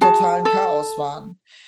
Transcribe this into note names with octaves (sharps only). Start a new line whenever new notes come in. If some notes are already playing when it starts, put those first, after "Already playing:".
F#4 G#4 A5
A4